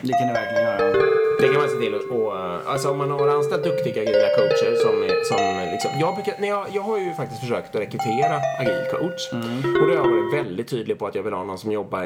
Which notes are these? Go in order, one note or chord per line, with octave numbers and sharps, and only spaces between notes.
F5
D5
D5
A#4
G4
A4
A4
G4
G4
A4
C5
D5
C5
D5
C5
A#4
A4
A#4
G5
F5
G5
G5
F5
E5
C5
F4
G4
F4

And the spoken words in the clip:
Det kan det verkligen göra. Det kan man se till att, och, alltså om man har anställt duktiga agila coacher som är, som liksom, jag, brukar, nej, jag, jag har ju faktiskt försökt att rekrytera agil coach. Och då har jag varit väldigt tydlig på att jag vill ha någon som jobbar